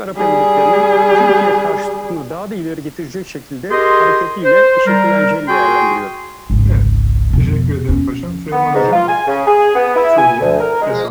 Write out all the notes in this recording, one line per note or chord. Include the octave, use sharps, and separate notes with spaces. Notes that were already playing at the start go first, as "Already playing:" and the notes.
G3 G#4
G4 G#4 A#4 D#5 G5 C6
C5
G3 A#4
F#4 G#4 G5 G#5 C6
G#1 C#2
F2 B2
E2 C#4
B3
G#2
F4
G#5
C#3
G#4
B3
E4
G#5
D2
A#4
G#3